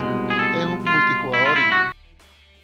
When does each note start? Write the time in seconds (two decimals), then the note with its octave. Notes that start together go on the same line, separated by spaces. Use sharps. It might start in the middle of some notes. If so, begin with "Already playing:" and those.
Already playing: C2 B2 G#3
0.30 G#4
0.39 A4
0.87 F4
1.34 E4
1.45 F4
1.56 E4
1.72 F#4